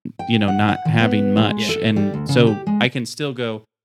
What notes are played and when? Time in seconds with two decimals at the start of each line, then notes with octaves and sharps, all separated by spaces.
0.19 G5
0.48 F#5
0.68 F#5
0.85 D#3
1.00 B3
1.37 G#3
1.69 A4
1.96 G3
2.14 D2
2.29 C#3
2.47 G4
2.67 G#3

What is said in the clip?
you know, not having much. Yeah. And so I can still go,